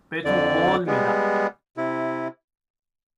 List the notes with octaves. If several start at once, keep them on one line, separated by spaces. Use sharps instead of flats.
F2 D3 D5
G3 G#3 B3
C3 E4